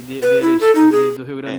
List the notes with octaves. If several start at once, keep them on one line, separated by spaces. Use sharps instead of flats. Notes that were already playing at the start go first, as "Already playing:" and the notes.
B4
E4
A4
D#4
G#4